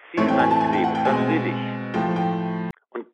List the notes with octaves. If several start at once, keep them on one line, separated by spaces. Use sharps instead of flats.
A2 E3 A3 C4 C#5
G5
G#5
A5
G#5
G5
F#5
G5
B2 G#3 C4 G#5
A2 F3 A3 G5
G5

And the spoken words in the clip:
Ziel meines Lebens? Was will ich? Und